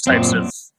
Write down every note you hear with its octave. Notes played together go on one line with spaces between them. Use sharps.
F#2 A#2 C4